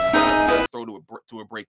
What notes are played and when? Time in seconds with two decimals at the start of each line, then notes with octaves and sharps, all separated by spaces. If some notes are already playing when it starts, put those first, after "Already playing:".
Already playing: E5
0.13 D#4 G#4 B4 D#5
0.48 E4 B4 D#5